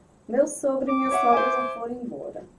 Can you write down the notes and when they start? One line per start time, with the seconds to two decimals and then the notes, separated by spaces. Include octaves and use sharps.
0.89 D6
1.11 C#5 E5 F#5
1.33 C5 E5 G#5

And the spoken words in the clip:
Meu sogro e minha sogra já foram embora.